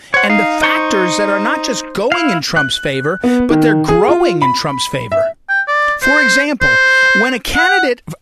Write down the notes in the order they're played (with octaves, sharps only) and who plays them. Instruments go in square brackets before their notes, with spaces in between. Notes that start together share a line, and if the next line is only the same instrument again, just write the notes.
[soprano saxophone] C5 [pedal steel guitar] C#5 F#5
[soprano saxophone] D#4 [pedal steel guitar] F5
[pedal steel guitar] C5 C#6
E4 F5
[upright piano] F#6
B3
D#3
G#4
F4
B5
E5
[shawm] G5
D5
C5
C5
F#5